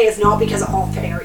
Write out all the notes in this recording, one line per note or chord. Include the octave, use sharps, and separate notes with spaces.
G1
G#1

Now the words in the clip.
is not because all Fae are